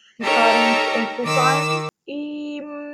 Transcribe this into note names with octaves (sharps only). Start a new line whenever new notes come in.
D#4 G4 A4 A#4 C#5 A#5
D#3 D6 E6